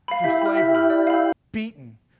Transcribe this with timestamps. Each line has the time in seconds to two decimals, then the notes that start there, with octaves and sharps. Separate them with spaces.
0.08 F5 B5
0.24 E4 G4 E5
0.42 B5 F6
0.57 E5
0.75 B5 F6
0.90 D5
1.07 F5 B5